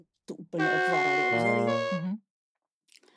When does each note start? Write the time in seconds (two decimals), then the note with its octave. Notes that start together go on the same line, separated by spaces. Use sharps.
0.60 F#4 C5
0.92 C6
1.31 A#2
1.67 C#5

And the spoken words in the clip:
tu úplne otvárali obzory. Mm-hmm.